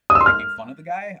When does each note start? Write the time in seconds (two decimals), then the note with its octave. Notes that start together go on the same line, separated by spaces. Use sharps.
0.10 D#6
0.15 E6
0.21 C6
0.26 F6